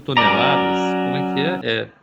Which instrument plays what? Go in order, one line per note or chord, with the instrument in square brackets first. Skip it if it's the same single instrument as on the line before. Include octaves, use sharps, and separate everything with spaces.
[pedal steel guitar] F#3 C#4 A#4 D5 A#5